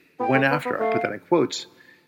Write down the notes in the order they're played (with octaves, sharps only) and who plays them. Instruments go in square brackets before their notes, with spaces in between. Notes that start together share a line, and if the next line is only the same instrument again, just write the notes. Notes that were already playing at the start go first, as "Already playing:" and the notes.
[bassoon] B3 [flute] G5
[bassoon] A3
B3
B3
[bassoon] A3 [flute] F5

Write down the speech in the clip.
went after, I put that in quotes,